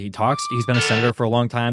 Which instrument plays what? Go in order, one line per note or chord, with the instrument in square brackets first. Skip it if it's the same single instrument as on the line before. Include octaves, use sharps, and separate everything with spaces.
[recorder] D6
[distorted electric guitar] D#3 B3 [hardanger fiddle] A4 [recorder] F6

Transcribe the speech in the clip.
He talks. He's been a senator for a long time.